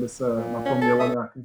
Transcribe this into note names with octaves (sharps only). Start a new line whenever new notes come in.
A#2
C#4
A4
A3 E5 D#6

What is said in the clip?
by se na to mělo nějakým